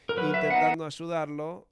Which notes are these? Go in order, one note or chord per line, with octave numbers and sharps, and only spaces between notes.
A#4
F#3 B4
E5
B3 D#4 F#5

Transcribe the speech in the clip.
intentando ayudarlo.